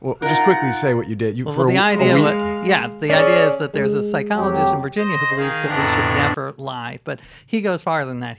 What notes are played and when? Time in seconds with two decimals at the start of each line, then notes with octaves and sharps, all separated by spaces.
0.22 D#4 F4 A#4 F#5
1.84 G#3 F5
3.10 C#4 G#4 D5
3.74 G#3
4.36 F2 F#3 G4
4.97 C5 D#5 A#6
5.37 D#3 G#4 F5
5.67 F2 A2 D3 B3 D4 A#5